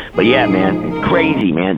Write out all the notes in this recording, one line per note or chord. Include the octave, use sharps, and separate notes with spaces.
A#2 F3 G#3 D#4 G#4
F2 C#3 G#3 A#4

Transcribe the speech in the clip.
But yeah, man, it's crazy, man.